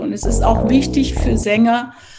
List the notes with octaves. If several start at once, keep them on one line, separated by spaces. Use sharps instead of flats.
F#1
B1
D#1